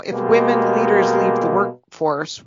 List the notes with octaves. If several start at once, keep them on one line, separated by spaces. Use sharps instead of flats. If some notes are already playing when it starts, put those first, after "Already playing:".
B2 G3 G#3 A#3